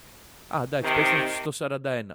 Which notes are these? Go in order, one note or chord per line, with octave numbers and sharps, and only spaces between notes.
C3 D#3